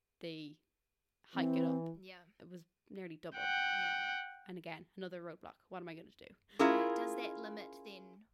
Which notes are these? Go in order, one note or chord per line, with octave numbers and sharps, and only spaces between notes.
E3 C4
F#5 G5
C#4 E4 F4 G#4 A#4